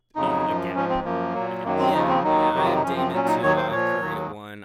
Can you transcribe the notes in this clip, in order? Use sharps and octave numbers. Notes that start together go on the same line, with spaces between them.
F2 C#3 F#3 D#4
F#2 F3
G#2 F3 C#4
C4
F#2 F3 A#3
A#2 F#3
F#2 D#3 F#3 A#3
C4
D#2 C#3 F3 D#4
C4
D#2 D#3 F#3 D#4
F2 C3 D#3 F#3 F#4
F4
D#4
F#2 F3 C#4
C4
A#2 F#3 C#4
D#4
D#2 D#3 F#3 C#5
C5
A#2 F3 C#5
D#2 D#3 F#3